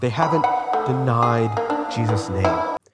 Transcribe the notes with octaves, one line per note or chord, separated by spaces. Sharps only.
B5
F#5
A3
G#4
A#3
D4
E3
E4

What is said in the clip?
They haven't denied Jesus' name.